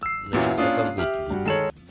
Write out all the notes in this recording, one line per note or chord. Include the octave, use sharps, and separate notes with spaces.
E6 C7
E2 A#2 B3 C#4 E4 F#4
A#3 C#4 D4 F4 D#6 C7
G4 E5 F6 F#7
G2 F#4
D#3 G#3 A4 C#5 E7 F#7